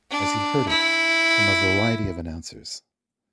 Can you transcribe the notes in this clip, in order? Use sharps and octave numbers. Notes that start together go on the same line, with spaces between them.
D4
E4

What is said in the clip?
as he heard it from a variety of announcers.